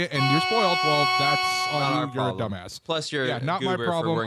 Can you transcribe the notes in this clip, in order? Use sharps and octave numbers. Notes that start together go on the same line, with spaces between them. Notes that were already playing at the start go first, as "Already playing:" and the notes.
F#4 C#6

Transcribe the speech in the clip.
it and you're spoiled, well, that's on Not you. our You're problem. a dumbass. Plus, you're Yeah, not my problem.